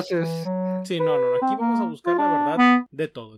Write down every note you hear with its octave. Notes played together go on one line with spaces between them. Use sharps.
E3
F#3
B4
C4
A#3
F4
D4
B3